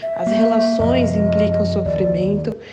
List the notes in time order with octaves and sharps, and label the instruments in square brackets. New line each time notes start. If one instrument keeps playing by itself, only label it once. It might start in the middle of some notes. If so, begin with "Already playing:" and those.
[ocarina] E5
[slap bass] A#3
[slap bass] F#2 C3 F3 [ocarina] D#5
[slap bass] D#2 [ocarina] D5